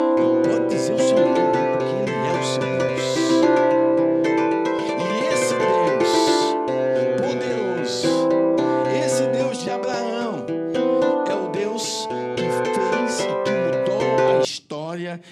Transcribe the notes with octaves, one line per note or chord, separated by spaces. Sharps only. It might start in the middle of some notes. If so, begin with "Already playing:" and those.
Already playing: C4 D4 E4
B2
G3
C3
C3 C4 E4
D4 F4
C3
F4 A4
C3 G4 B4
C3
C3 A4 C5
C3 B4 C5 D5
C3 B4 D5
B4 D5
C3
C5 E5
C3 E4 G4
C4 E4
C3 D4 F4
E4 G4
G3
E3
G3 A4 C5
B4 D5
G3
C5 E5
A3 C5
D5
C5
A3 D5
C5
B2 D5
C5
D5
A3 A4 C5
A3 G4 B4
F4 A4
A3 E4 G4
D4 F4
A3
C3
B2
B2
B2
G3
E3 C4 E4
G3
C3 D4
C3
B3
B3
G3
G3
B3
E3
B3 C4
B3 D4
A3
A3
A3
B2
B2 A4 C5
B2 A4 C5
B3 B4 D5
G3 C5 E5
C3 B4 D5
G3
C3 A4 C5
G4 B4
G3